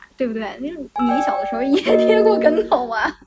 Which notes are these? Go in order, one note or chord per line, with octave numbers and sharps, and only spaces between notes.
G#5 E6
D5 G5
A#3 F#4 A#4 D#5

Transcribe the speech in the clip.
对不对？那你小的时候也 跌过跟头啊。